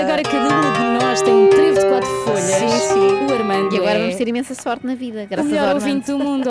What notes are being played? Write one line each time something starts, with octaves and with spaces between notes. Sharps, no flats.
A#3 G#4
D#3
G4
A#3
D#3 G4
A#3
D#3
G3
C4
D3
D3 D4
D#4
G3
G4
C4 A#4
G#4
A#3 G4
D#3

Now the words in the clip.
Agora cada uma de nós tem um trevo de quatro folhas. Sim, sim. O Armando E agora é vamos ter imensa sorte na vida, o graças melhor ao Armando. ouvinte do mundo.